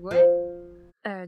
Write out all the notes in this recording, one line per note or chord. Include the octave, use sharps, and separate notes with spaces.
F3